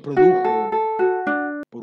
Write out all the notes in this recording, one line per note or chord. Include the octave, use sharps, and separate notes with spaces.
F#4
A4
A4
F#4
D4